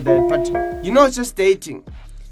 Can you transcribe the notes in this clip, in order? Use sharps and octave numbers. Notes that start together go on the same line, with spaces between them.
F4 E5
F5
E5
G#4 D5 F5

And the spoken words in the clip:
that, but you know, just dating.